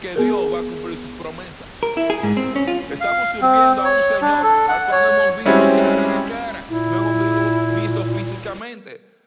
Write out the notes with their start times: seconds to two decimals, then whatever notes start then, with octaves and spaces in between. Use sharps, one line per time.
0.16 B3 G#4 A#4
1.83 A#4
1.97 E4
2.10 G#4
2.23 G#2
2.37 C4
2.56 C#4
2.68 F4
3.01 F5
3.41 C4
3.85 C#5
4.21 D4
4.43 A4
4.68 F#5
4.91 C#5
5.45 G3 G#3 C4 C#4 E4 F#4
6.69 A#2 E4